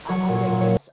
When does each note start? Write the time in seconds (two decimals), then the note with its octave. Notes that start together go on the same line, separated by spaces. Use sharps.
0.09 F#3 C#5
0.28 A#2
0.35 C#5
0.48 A#2
0.61 C#5